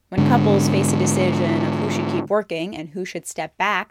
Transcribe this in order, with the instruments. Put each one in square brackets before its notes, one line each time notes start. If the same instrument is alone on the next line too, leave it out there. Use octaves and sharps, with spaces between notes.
[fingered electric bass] G#2 D3